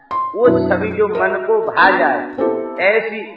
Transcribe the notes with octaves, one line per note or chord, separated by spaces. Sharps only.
C6
F#2 B2 D4 E4 B4
F#4 A#4 D#5 E5
B3 D4 F#4
B3 C4 E4 G4 A4